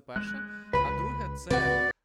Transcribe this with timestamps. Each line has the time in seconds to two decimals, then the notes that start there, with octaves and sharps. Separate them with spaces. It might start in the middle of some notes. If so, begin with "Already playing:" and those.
0.16 G#3 F#6
0.73 C#2 B4 B5
1.50 C#2 C#3 C4 F#4 B4 D5